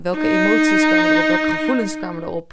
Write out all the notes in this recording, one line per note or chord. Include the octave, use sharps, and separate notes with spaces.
D#4